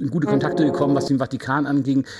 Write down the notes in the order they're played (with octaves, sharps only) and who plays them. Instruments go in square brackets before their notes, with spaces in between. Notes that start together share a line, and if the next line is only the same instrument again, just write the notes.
[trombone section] D2 C#3 F3 G#3